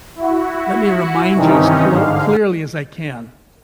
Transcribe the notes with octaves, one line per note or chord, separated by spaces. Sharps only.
E4 F#4
G2 C3 D#3 E3 C#4 D#4
G#2 D3 F5